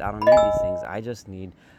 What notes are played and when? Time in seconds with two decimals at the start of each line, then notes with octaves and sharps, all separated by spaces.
0.22 B5
0.27 D#5
0.32 G#5
0.37 E6